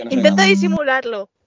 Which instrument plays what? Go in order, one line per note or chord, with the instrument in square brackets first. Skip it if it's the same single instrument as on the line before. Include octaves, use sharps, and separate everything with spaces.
[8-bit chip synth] G3